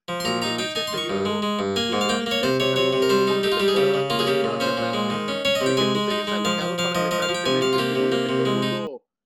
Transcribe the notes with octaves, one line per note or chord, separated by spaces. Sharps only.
F3
C6
A#2 A#5
D#4 A#5
D#4 G5
D#4 G#5
C6
D#3 C#6
G2
G#3
G#3
G2
A#3 G#5
G#2
F5
A#3 G5
A#3 C#5
C3 C5
C3 C#5
C3 C#5
C3
A#4
G3 C5
D#4
D#4 G4
F4
G3 G4
G#4
C#3 G4
C#3
A#3 F4
G#4
C#3 G4
A#2
C#4 C5
A#2
G#3
D#3
C#4
C#4 C#5
D#5
C3
G5
G#3 G#5
G#3
D#4
G#3
F3 F5
F3
F3 F5
F3 D#5
F3 D#5
F5
F3
G5
C3 G#5
C3 F5
F4
A#3 G4
C3
A#3
C3
G#3
D#4